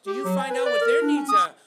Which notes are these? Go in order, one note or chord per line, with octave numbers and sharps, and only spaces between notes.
G4
F#3
G#5
B4
D5
A#4
D4
C#4
D#6